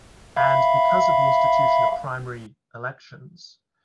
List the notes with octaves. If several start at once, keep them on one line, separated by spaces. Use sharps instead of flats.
E5 F5 B5